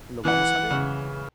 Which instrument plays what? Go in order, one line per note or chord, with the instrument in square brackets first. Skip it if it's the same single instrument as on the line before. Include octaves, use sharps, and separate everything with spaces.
[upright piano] E3 [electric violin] F#5
[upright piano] C#3